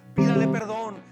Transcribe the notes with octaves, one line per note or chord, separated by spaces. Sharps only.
C3 D#3 G3
C3